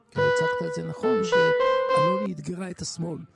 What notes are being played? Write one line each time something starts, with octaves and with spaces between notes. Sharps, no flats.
B4
A4
B4
C5
C5